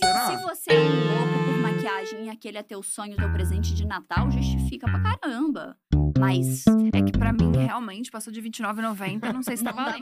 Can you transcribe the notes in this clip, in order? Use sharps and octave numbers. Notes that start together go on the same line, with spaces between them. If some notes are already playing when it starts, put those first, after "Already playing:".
F#5
D#3 F3 A4 A#4
E2
C2
F#2
D2
C3
A3
G2
G1
E2
C3